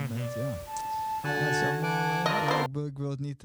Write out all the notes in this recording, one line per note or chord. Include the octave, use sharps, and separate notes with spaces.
D5
A5
D3 F#4 F#5 G#5 A5
F#5 G#5 A5 D6
F4 A#4 D5 D#5
B3 C5